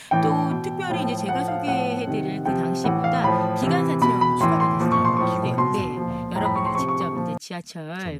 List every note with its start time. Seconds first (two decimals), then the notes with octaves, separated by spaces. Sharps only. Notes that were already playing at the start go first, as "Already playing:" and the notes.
0.11 A2 E3 G5
0.51 B2
0.90 A2 F3
1.29 A2 F3 F#5
1.48 F5
1.67 A2 F3 F#5
2.07 C3 D#3
2.45 C3 F3 G5
2.84 A2 E3 F#5
3.04 F5
3.23 A2 F3 B5
3.63 C3 E3
4.01 B2 B5
4.21 B5
4.40 A2 E3 C6
4.60 C6
4.80 A#2 F3
4.92 C#6
5.05 C6
5.17 A2 F3 C#6
5.58 B2 C6
5.96 A#2 F3
6.35 A2 F3 A#5
6.45 B5
6.56 C#6
6.65 C6
6.75 C3 F3 C#6
6.88 C#6
7.01 C#6
7.14 A#2 F3